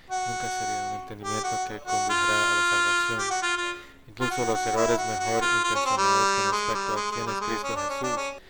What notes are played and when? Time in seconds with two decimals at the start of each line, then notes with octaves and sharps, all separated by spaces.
0.10 F#4
1.22 G4
1.44 F#4
1.87 F#4
2.10 F4
3.19 G4
3.31 F#4
3.42 F4
3.57 F4
4.21 F4
4.31 F#4
4.54 F#4
4.76 E4
4.98 F#4
5.19 F#4
5.41 F4
5.64 F4
5.75 C#4
5.85 C4
5.98 G3
6.52 G#3
6.74 G3
6.96 G#3
7.11 G#3
7.26 G3
7.41 G#3
7.63 C#4
7.76 D4
7.89 C#4
8.03 D4
8.16 C#4